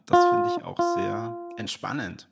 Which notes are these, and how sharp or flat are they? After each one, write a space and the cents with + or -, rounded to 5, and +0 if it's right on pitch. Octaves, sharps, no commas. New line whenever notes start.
F4 +15
F4 -15